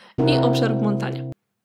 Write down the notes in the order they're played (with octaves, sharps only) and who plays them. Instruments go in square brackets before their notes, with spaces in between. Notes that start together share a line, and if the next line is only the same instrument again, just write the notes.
[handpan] C3 C4 D4 E4 A#4 F#5